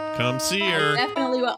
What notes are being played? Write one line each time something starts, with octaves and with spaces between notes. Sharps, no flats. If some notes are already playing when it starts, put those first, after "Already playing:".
Already playing: D#4
E4
G#4
G#4
E4
E4